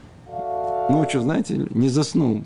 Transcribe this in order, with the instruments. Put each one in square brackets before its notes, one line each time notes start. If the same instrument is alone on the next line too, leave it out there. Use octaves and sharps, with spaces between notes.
[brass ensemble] F#4 A4 D5 E5 F5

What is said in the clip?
Ночью, знаете, не заснул.